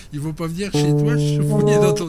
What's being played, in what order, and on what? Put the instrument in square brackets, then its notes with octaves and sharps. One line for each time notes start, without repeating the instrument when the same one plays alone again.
[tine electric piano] D3
[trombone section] G#3